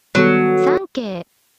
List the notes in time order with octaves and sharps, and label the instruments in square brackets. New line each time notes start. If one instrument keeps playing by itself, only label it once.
[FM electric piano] D#3 G3 B3 F#4 A4 [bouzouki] F#3